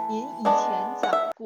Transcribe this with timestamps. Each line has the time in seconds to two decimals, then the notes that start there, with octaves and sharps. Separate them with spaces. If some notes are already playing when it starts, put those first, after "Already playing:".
Already playing: E3 A3
0.45 G#3 B3 D4
1.03 F#5
1.13 E5